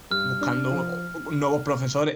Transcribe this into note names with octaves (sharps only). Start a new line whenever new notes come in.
G2 F6
D4
F3